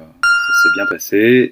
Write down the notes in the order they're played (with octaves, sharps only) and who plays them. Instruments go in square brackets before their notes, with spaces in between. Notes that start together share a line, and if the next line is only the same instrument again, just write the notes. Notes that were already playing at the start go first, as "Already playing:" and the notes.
[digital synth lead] F6